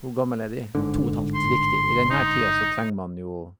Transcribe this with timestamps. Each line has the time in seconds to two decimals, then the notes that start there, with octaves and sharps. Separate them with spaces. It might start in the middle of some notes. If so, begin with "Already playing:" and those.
0.75 G1 G#2 D3
1.35 C6
2.10 D#4